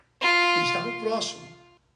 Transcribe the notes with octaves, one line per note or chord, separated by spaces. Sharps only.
F4